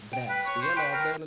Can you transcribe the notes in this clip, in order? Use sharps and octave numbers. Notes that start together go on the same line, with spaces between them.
G5
B4
C#5
C5
B4 G5
A#4